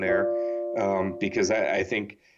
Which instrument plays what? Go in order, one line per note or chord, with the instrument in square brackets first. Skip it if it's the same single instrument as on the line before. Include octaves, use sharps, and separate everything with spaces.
[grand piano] F4 D5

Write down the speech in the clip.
there, um, because I, I think